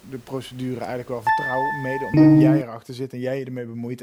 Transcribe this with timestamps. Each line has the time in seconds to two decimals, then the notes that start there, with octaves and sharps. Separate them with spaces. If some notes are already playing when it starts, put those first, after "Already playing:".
1.27 A5 A6
2.14 D3 D#4